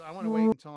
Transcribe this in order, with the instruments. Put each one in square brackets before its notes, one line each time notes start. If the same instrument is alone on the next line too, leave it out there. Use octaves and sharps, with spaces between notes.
[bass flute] A3